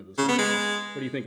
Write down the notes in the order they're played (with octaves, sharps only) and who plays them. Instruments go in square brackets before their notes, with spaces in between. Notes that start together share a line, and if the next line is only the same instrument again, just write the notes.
[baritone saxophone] C#3
B3
G#3